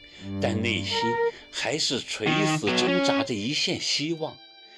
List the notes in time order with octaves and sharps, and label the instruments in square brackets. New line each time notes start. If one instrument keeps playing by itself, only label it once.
[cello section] G2
A#4
[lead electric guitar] D#3
F#3 B3
C#4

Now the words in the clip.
但内心还是垂死挣扎着一线希望，